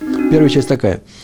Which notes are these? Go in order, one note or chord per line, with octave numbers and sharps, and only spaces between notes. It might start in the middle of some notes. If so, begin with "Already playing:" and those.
D#4
C4
F#4
D4